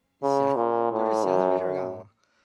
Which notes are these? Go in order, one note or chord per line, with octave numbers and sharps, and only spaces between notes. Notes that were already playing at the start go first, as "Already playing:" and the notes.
C#3
A#2
A2
F#2
F#2